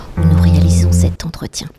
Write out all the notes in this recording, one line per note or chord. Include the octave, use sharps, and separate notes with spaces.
F2